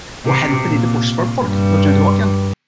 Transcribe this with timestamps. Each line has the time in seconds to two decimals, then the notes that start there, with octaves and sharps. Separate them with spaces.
0.25 C3
0.65 A#2
1.44 G2